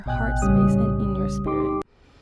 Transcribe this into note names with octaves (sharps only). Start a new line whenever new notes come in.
A1 B2 D#5 G5 G#5 F#6
B1 A2 C#3 G3 C#5 D#6
D#4 G4 C6 D6